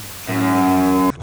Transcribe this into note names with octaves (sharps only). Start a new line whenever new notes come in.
F#2